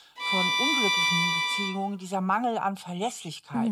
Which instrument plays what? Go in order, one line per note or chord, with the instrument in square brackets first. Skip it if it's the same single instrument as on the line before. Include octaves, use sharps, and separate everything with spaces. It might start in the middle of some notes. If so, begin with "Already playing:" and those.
[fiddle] B5 D6